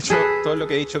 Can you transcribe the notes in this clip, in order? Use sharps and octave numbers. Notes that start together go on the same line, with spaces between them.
G#4 A4 B4